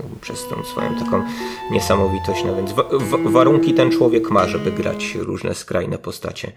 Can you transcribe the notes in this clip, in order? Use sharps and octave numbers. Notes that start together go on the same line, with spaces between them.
B3 B5
A#3 G#5 G#6
F#4 A5 A#6
F2 F5
F4 B4 E5
E3
G#3